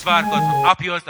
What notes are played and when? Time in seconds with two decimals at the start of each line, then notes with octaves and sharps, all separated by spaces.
0.08 G#3
0.23 G#3 G#5
0.37 D#3
0.52 C#3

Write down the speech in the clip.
svārkos un apjost